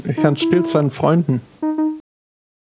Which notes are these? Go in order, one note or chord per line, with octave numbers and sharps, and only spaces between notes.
D#4
E4
D#4
D#4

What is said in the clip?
Von Herrn Stilz seinen Freunden.